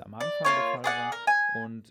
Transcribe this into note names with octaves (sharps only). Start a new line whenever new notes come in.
D5
A#3 F4 C#5
G#4 D5 F#5
A#4
G#5